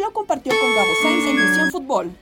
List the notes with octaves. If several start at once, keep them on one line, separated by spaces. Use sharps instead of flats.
A4 C#6
A#3 D4
F#3 G#6